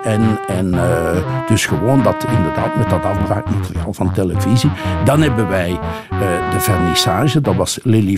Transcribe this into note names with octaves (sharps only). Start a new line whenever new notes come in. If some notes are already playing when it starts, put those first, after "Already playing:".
Already playing: G4
G2
A2
C3
B2 F#4
D#3
C3 E4
B2 D#4
B2
B2
A2
F#2
E2
F#2
G2
F#2
E2
F#2
G2 C4
F#2
D#4
F#2
E2
F#2
E2 B3
F#2
A3
E2
F#2 F#4
E2
F#2
B2